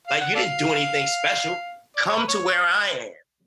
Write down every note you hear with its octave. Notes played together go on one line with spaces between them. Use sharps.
F5
F#5
A4 D5 F5
D5
C#5
B4
C#5